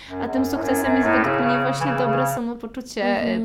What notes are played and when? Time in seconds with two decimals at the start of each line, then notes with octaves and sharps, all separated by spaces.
0.08 F#2
0.26 E2
0.34 F#2
0.56 A2
0.62 F#2
0.83 F#2
1.04 A2
1.24 C#3
1.44 C#3
1.81 E3
1.86 C#3
2.05 C#3